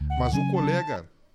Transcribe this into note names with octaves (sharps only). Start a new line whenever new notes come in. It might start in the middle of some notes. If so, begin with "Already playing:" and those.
Already playing: D2
F#5
C#3 F#3 C#4 G#5
A5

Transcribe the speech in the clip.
Mas o colega,